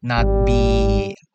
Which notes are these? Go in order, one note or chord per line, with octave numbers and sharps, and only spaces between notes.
G#1 G3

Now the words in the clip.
not be